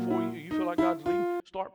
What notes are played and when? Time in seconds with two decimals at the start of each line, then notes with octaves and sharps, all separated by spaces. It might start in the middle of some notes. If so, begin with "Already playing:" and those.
Already playing: A#2 F#3 A#3
0.10 E4
0.51 D#4
0.78 E4
1.06 F4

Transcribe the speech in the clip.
for you? You feel like God's leading? Start